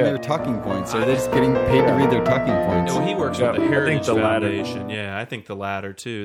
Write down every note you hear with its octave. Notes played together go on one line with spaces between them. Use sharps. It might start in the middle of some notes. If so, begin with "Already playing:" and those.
Already playing: D#5
A#2
B1 D5
A#2
C#5
A#2
C5
B1
B1 A#4
A#2 C5
A#4
F3 A4
B1 A#4
B1 E5
F3 D#5
F3 A4
F3 D#4
F#1 D4
F#1
E4
F#1 D#4
F#1
F#1 E4
F#1
B2 D4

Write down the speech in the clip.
Yeah. their talking points? Or are they just getting paid to read their talking points? Well, he works Yeah, with the Heritage the latter. Foundation. Yeah, I think the latter too.